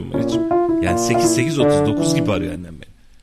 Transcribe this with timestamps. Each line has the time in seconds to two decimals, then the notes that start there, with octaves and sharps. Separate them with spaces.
0.13 A#2 C#4
0.32 E4
0.51 F4
0.69 E4
0.87 A#2 F4
1.14 F4
1.24 E4
1.60 D3 D4
1.97 E3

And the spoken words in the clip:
bu Meriç'im. Yani 8-8.30 gibi arıyor annem beni.